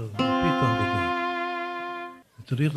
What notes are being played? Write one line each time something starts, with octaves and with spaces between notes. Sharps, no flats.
C4 F4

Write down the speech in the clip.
על פי טעם ודעת. צריך